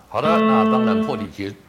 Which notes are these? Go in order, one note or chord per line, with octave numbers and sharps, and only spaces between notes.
A3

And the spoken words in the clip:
好的，那当然破底解。